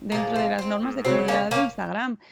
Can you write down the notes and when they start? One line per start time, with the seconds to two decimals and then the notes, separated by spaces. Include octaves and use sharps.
0.12 A#2 F3 G#3 A#3
0.36 C4
0.58 C4
1.05 C#3 F#3 C4
1.28 A#3 C#4
1.51 A#3 C#4